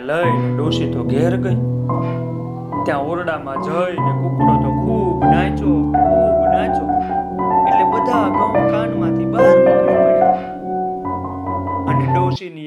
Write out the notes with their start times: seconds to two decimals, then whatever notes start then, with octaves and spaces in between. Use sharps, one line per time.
0.23 B2 B5
0.65 E2
1.06 B2
1.49 B2
1.89 E3 C6
2.31 E3
2.72 G2 B5
3.14 E3
3.56 F#3 C6
3.97 C3 B5
4.39 D2 A5
4.81 F#3
5.22 D2 G5
5.64 D3
5.94 F#5
6.05 F#3 E5
6.27 E5
6.46 F#3 F#5
6.67 G5
6.89 F#3 F#5
7.09 G5
7.31 F#3
7.39 B5
7.50 A5
7.65 G5
7.71 F#3 A5
7.92 B5
8.13 G2 C6
8.34 B5
8.55 C2 D5
8.96 C2
9.38 F#3 C5
9.66 D5
9.80 F#3
9.88 D5
9.94 E5
10.21 F#3 F#5
10.62 F#3
11.04 F#2 B5
11.24 C6
11.46 F#2 B5
11.67 B5
11.87 C3 B5
12.08 A5